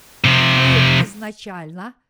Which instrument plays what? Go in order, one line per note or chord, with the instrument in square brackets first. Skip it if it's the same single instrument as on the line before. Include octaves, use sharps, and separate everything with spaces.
[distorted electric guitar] C3 F3